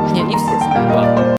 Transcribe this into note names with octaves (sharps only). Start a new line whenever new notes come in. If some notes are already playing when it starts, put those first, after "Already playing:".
Already playing: F2 D#3 G3 A#3 A5
C6
A#5
A5
G5
G5
A#2 G3 A#3 F5
D#5
D5
C5